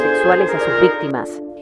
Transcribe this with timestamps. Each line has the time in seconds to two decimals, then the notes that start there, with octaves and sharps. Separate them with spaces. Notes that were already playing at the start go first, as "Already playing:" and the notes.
Already playing: G#4 C5
0.48 G#4 A#4
0.57 G4
0.67 F4
0.77 D#4